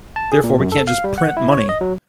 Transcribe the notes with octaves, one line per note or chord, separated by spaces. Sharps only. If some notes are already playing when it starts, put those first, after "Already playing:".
A5
G#4
A#2
F#2
A4
F5
G3
F#5
E4
C#5
D#5
F#3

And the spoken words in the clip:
Therefore, we can't just print money